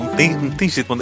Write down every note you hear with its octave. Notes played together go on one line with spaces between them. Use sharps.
E4
G4
G3
D3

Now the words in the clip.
Não tem, não tem jeito, mano.